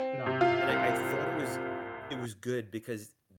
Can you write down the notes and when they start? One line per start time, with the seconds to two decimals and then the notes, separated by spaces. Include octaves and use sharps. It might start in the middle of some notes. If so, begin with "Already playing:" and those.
Already playing: C4
0.26 C3
0.41 F4 F5
0.69 C2